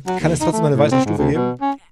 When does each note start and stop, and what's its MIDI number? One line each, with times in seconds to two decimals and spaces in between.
0.07 0.20 54
0.20 0.35 39
0.41 0.49 63
0.53 0.67 57
0.74 0.91 45
0.91 1.02 60
1.06 1.14 44
1.18 1.29 38
1.35 1.51 47
1.61 1.71 61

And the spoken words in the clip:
Kann es trotzdem noch eine weitere Stufe geben?